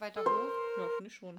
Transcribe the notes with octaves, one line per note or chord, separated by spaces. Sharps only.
A4
A#4 C5